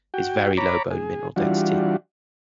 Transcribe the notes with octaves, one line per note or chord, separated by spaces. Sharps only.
F#4 G5
C#5 A#5 B5 D6
G#4
E3 G3 D4 F4 F#4